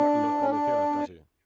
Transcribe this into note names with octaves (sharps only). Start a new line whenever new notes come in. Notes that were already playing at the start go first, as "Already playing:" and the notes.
Already playing: D4
C#4
D4